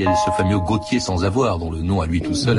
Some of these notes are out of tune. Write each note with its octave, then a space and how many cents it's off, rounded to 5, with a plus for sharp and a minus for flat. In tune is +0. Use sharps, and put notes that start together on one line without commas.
D#5 +0 G#5 +30 C6 -25